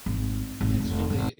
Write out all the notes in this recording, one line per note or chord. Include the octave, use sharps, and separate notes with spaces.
G#1
G#1
F1
G#1